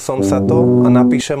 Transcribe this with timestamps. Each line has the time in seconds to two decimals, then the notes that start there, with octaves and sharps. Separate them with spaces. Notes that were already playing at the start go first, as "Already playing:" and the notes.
0.18 G2
0.47 B2